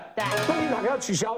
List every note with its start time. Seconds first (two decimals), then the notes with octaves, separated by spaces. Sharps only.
0.20 B2
0.26 C#4
0.31 G#3
0.37 F3
0.43 B3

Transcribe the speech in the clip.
对那你哪个要取消？